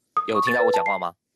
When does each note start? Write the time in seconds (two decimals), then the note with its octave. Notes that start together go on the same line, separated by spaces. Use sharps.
0.17 D#6
0.35 C#6
0.47 A6
0.60 B4
0.74 A5
0.86 C7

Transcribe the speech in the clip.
有听到我讲话吗？